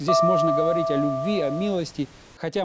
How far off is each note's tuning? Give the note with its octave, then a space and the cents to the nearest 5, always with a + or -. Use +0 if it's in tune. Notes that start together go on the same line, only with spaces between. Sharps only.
E5 +0 D6 +0